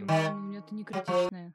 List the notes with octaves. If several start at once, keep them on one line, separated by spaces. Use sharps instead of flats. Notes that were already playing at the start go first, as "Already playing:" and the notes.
D#3
F#3
F3